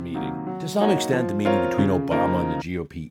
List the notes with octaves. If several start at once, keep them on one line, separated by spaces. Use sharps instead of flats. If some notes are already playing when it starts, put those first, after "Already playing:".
Already playing: C3
D#3 F#3 A#3
F#3
A#3 D#4 F#4 C#5
F3
C4 F4 A#4 C#5
C#3
F3 A#3 D#4 A#4